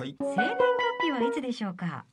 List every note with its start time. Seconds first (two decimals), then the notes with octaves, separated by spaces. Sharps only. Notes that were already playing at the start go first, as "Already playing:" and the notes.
0.20 C#4
0.38 F#5
0.60 B4
0.79 B5
1.00 B5
1.21 A#4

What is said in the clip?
はい、生年月日はいつでしょうか？